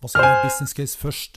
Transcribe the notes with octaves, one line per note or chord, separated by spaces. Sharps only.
C5 G#5 F6